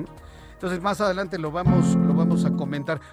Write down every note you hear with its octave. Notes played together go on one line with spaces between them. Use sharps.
C#3 F3 A3 C4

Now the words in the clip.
¿no? Entonces más adelante lo vamos, lo vamos a comentar.